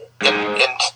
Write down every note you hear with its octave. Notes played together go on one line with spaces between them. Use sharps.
G#2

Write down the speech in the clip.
and, and